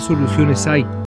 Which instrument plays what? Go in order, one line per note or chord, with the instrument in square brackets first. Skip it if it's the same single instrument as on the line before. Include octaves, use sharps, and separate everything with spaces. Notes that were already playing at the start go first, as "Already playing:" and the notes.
Already playing: [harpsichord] E3 A3 E4
[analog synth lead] G2
G2